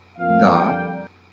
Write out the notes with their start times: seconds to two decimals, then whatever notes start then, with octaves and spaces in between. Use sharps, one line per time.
0.16 F2 F3 A#3 F5
0.51 F2 D3 G3 A#3 G5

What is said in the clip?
dar